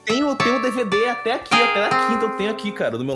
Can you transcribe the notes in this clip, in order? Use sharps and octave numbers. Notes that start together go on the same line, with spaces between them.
E5
C#5 D5 E5
D5
G#4 A#4 F5 G5
C4